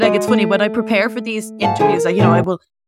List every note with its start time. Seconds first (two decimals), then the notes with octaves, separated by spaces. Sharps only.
0.02 G#3 F#4 D#5
0.28 A3
1.62 G#2 F5 F#5 A5
1.79 D3 F3 B3 G#4 E5 G#5
1.96 A#4
2.19 B2 A3 D#4 G4 A5